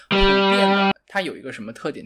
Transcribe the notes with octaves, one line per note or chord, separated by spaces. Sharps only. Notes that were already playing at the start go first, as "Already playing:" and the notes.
G3